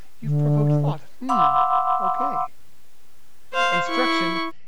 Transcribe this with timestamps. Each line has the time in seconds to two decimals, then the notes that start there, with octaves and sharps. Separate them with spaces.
0.23 D3
1.29 F5 F#5 B5 C6 D6 E6
3.53 C5 F5
3.87 E4 C#6